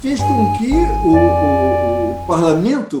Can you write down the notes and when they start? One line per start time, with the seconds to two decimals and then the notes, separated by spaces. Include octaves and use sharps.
0.19 G2 G#5
0.71 G#1 G#5
1.13 F2 D5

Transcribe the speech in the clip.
fez com que o, o, o parlamento